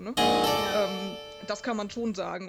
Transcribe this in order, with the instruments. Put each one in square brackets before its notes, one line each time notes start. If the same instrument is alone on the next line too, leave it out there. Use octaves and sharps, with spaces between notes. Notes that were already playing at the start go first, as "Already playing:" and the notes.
[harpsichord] A#1 G#2 G#4 D#5
A4 D5